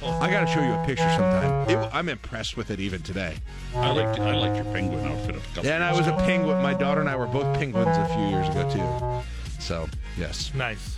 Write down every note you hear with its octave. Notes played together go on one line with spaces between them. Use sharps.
E3
E3
F#3
C#3
A2
B2
A2
G#2
G#2
G#2
D#3
F#3
F#3
F#3
B2
C#3
F#3
E3
E3
D#3
C#3
B2
B2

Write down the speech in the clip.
I got to show you a picture sometime. It, I'm impressed with it even today. I liked I liked your penguin outfit a couple And I years was a penguin. My daughter and I were both penguins a few years ago too. So yes, Nice.